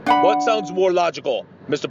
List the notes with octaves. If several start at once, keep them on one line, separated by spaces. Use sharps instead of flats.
D4 F#5 B5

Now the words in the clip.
What sounds more logical, Mr.